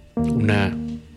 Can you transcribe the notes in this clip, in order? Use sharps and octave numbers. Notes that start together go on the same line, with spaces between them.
D#2 A#3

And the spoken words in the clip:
una,